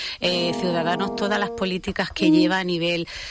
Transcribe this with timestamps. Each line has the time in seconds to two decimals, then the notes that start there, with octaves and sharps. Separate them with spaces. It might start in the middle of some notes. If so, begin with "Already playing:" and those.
0.22 E2 B2 G#3 A#3
2.19 D#4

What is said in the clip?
eh, Ciudadanos, todas las políticas que lleva a nivel